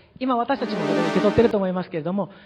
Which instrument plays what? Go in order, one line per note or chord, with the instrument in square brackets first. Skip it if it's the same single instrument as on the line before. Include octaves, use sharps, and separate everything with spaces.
[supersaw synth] G#3 A3 D4 D#4 G4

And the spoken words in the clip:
今私たちもそれを受け取っていると思いますけれども